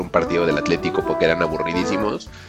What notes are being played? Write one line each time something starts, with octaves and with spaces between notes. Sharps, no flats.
B3
D4
E4
D4
D4
F#4
F#4
G4
E4
A3
B3
C#4